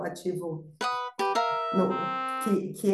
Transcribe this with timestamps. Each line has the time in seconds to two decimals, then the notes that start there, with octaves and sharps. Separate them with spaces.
0.81 B4 F#5 D#6
1.19 G4 B4
1.35 A#4 E5 F5 A#5
1.90 C4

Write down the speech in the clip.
ativo no- que, que